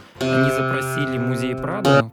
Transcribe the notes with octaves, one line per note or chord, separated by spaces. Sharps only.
C3
C#3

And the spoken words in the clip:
Они запросили музей Прада,